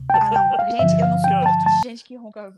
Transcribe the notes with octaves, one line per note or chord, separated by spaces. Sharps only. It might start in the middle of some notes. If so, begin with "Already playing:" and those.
Already playing: D2 C3
G5
A5
G5
F5
G2 D3 F3 E5
F5
G5
A5
A5